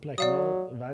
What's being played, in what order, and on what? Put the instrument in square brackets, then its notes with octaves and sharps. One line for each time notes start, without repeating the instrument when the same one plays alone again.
[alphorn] F#3 [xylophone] D5 F5 D#6